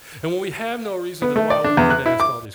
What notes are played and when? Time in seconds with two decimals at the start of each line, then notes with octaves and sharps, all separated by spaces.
1.22 B3
1.36 A3
1.50 D5
1.64 D4
1.77 E2
1.90 F#6
2.06 E4
2.20 D6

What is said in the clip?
And when we have no reason to the why, we begin to ask all these